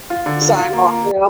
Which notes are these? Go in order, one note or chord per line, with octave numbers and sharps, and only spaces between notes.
F4
D3
D3
F4
A#3
A#3